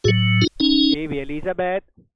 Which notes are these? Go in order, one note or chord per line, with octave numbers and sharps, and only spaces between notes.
A2 F#3 F#4 G#4
D#4 F4
C#4 D#4